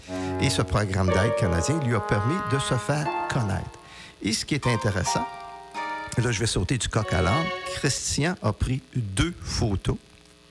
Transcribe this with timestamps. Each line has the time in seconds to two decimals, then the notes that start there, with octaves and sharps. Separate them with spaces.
0.07 F#2
1.08 A#4 C#5 D5
1.41 G#3
1.89 G#3
3.05 D#3 F4 A5
4.62 C5 A#5 C6 D6
5.05 G4 F5 A#5 D6
5.74 D#4 G#4 A#4 D5
7.01 F#4 C#5